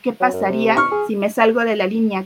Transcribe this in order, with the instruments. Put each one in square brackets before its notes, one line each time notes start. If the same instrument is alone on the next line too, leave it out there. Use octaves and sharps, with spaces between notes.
[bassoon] F#3
F#2
C3
[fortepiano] C#6 F6
[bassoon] G#4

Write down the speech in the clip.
¿Qué pasaría si me salgo de la línea?